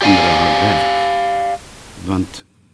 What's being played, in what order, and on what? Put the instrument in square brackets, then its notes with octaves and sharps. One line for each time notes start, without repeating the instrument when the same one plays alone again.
[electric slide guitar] G4 D5 F5 G#5